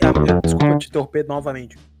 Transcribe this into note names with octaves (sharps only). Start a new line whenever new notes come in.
B1
D2
F2
E2
D3